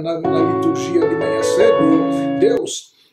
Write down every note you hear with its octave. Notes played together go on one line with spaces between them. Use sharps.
A2 E3 C#4 F#4
A4
C#5
B4
C#5
C#3 E3 C#4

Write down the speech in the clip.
na, na liturgia de manhã cedo. Deus,